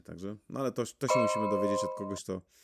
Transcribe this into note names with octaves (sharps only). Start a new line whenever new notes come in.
C5 D#5 B5 C6